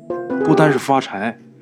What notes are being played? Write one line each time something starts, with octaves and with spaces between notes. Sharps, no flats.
F4 C5
C4 B4
G#4
F4 G4
G#4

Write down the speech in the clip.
不单是发财，